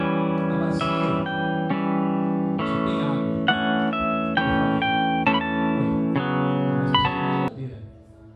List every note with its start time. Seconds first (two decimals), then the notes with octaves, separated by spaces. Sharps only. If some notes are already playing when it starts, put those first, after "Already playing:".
Already playing: E3 G3 C#4
0.81 E3 G3 C#4 E5
1.26 G5
1.70 E3 G3 C#4
2.59 E3 A3 C#4
3.48 E3 A3 C#4 F#5
3.93 E5
4.37 E3 A3 C#4 G5
4.82 G5
5.27 E3 A3 C#4 A5
5.34 B5
5.41 A5
6.16 C#3 F#3 B3
6.95 B5
7.05 C#3 F#3 B3 A5